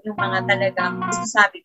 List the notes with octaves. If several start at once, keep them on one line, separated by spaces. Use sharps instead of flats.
B1 B2 F#3 A#3 F4
B1 B2 F#3 A#3 F4
F#4
F4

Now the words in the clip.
yung mga talagang, masasabi